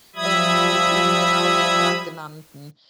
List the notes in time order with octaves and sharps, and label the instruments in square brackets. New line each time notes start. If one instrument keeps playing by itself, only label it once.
[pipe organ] F3 G3 E5 B5 D#6 G#6